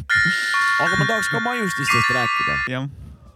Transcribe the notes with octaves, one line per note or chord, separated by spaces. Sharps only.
F6 F#6 A6 A#6 C7
C#6
F#6 G6 A#6
C#6 D6 B6 C7 D#7 F7
A6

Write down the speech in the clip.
aga ma tahaks ka maiustistest rääkida. jah,